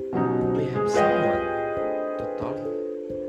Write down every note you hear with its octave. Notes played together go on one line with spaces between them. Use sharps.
B2 F#3 C#4 D#4
G#3 G#4
F4 G#4 B4 C#5 D#5 G5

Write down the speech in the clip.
we have someone to talk